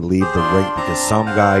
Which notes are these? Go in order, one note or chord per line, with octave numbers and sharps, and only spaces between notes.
G4 G#4 C5
D4 F4 D5 C6
C4 D4 A5 A#5
C5 F5 F#5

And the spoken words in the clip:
leave the rink because some guy